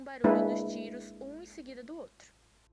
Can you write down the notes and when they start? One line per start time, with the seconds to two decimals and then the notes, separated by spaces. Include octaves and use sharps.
0.24 G#3 A#3 D4 E4 B4